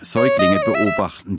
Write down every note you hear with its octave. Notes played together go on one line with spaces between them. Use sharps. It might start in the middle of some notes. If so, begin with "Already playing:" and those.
C#5
D#5
D#5
C#5
E5
E5